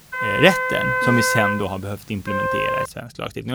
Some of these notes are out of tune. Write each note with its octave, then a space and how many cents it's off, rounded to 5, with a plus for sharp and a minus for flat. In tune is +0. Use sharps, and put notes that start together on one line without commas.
C5 -40
C5 +5